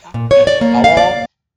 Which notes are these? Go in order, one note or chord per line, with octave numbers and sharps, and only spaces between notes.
A#2
C#5
D5
A#3
F5
D5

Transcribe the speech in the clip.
好哦，